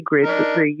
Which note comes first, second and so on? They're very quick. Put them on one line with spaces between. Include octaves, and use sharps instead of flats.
A#4 D#4 D4